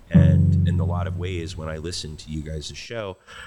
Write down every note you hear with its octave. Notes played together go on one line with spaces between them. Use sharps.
F#2 C#3 E3 F#3